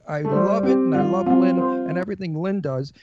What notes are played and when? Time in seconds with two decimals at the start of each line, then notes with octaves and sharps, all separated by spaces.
0.25 A3
0.32 G3 C5
0.63 C4 G4
0.95 G3 F4
1.26 C4 F4
1.58 C5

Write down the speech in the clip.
I love it, and I love Lynn and everything Lynn does.